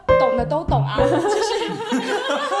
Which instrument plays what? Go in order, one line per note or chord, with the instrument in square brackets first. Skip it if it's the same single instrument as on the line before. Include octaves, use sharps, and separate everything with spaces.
[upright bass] E3 [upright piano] C5 D5
[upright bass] D#3
C#3
[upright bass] B2 [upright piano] B4 C#5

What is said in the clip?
懂的都懂啊，就是